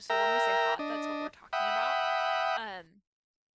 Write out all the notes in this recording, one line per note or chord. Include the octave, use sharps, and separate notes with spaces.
A#4 E5 G5 A#5
D4 D#5
E5 F#5 G5 B5 D#6